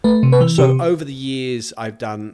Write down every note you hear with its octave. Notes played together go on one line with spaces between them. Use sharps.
A3 B4
C3
B4
E3
C3 G4